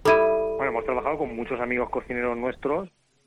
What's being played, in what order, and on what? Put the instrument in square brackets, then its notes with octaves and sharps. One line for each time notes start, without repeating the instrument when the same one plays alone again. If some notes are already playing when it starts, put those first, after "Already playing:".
[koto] G3 E4 [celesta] A4 D#7